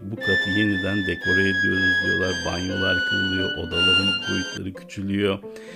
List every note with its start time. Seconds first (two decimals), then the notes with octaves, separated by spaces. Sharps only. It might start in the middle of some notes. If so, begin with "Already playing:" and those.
0.22 A6
0.72 A6
1.23 G#6
1.73 G#6
2.24 G6
2.74 F#6
3.74 F6
4.24 G6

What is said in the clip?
Bu katı yeniden dekore ediyoruz diyorlar. Banyolar kırılıyor odaların boyutları küçülüyor.